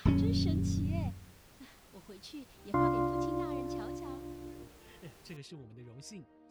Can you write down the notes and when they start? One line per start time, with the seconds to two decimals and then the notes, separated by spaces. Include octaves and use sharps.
0.05 D#1 F#2 C#4
2.74 C2 D4 F4 D5 F5 C6